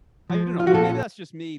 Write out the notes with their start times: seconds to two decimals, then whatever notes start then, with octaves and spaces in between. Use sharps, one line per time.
0.30 F3
0.60 F4
0.67 F#4
0.73 A#2 F4 A4